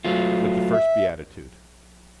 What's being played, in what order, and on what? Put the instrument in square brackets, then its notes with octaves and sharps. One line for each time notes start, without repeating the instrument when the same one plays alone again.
[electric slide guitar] F#3 A3 F4
[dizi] E5